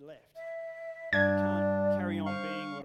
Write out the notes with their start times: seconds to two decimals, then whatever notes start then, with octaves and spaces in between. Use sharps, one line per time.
0.36 E5
1.13 G2 D4 D5 G#6
2.26 C5 F5 C#6